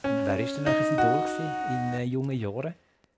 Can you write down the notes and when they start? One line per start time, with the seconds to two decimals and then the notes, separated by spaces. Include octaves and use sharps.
0.04 C#4
0.66 D#4
0.98 F#4